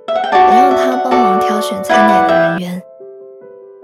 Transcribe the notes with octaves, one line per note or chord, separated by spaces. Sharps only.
E5
F#5
G5
F#4 A4 D5 F#5 A5
F#5
E5
F#5
F#4 A4 D5
E4 B4 D5 F#5
F#5
E5 G5